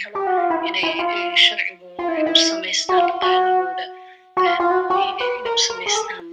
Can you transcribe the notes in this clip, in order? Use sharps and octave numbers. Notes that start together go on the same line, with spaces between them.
G4
F#4
F4
E4
E4
F4
F4
E4
D#4
E4
F#4
F4
F#4
F#4
F4
F4
F#4
F#4
G4
B4
A#4
A#4
G#4
A4